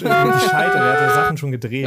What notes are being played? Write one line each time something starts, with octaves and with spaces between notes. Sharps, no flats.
F#4 F5
F#5
F#5
G4
G#4
A4
G#4